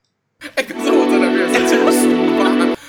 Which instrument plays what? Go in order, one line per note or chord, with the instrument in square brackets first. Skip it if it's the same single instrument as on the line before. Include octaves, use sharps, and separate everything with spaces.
[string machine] B3 D4 E4 F#4 A4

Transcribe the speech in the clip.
哎、可是我真的没有生气，我凶吧，